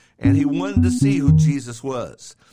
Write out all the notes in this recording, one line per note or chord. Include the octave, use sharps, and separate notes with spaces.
G#2 C#4
F#2 B3
C#3 C#4
F2 D#3